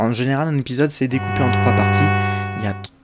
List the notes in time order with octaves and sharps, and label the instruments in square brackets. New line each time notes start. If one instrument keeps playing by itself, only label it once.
[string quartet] G2 F#4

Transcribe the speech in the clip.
En général, un épisode c'est découpé en trois parties. Il y a